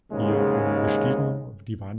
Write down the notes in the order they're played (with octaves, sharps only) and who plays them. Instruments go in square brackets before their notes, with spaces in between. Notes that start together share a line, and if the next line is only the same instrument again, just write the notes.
[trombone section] D#2 G#2 C#3 G#3